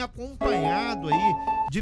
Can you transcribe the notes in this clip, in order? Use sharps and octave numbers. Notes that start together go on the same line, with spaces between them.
C#4 G#4 B4 E5
F#5
G#5
A5
A5